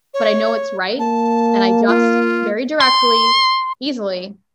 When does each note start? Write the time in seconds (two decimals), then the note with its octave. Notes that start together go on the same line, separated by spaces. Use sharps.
0.14 C#5
0.99 A#3 A5
1.87 F4
2.81 C6